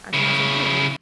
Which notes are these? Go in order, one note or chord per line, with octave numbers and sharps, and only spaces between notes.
C#3 E4